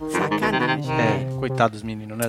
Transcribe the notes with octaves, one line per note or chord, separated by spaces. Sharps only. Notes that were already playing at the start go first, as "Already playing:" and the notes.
Already playing: D#3
F2
G2
G#2
B2
C3
B2
C3
D3
C3 D#3
C3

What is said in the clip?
Sacanagem, É, né? coitado dos meninos, né?